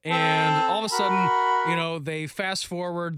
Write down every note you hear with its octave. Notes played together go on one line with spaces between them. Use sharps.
C4 A4 A5
F#4 A#4 B5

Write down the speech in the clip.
And all of a sudden, you know, they fast forward.